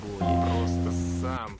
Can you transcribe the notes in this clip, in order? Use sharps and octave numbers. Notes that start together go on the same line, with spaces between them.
F2 F5 C6